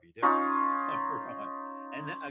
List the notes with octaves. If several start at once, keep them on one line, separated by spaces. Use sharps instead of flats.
C#4 D#4 F4